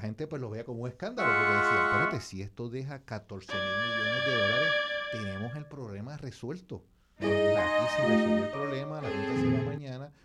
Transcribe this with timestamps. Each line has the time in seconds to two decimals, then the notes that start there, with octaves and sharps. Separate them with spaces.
1.18 G#3 F4 E5 F#5 C#6
3.49 D5 G#6
7.20 G2 D#4 E4 G#4 D#5
7.56 F#5 G#5 C6
8.03 A3 F4 G4
8.53 C#5 D6
9.01 C4 G#4 A4
9.35 F2 A#2 D#3